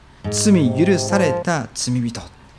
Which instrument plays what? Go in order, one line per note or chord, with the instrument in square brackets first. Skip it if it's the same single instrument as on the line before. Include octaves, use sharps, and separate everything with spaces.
[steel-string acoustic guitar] G#2
[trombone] C3
F3